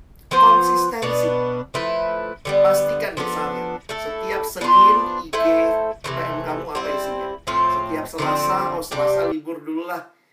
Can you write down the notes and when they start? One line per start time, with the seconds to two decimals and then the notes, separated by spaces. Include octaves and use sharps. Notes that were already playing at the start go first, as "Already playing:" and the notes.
0.31 F3 B3 F4 C5
1.02 B2 B3 D4
1.74 F3 A3 E4 B4
2.45 D3 G3 B3
3.17 F3 B3 D4 A4
3.89 A3 E4 A4
4.61 B3 D4 F4 C5
5.33 A3 E4 A4 C5
6.04 C3 E3 A3
6.75 G3 C4 E4
7.47 A2 F3 C4 F4
8.18 D3 F3 C4
8.91 C3 G3 D4 G4